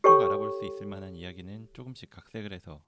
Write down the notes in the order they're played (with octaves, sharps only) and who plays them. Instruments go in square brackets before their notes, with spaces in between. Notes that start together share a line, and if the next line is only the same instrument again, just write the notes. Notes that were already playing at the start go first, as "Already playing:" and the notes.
[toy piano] G4 A4 C#5 G5 C#6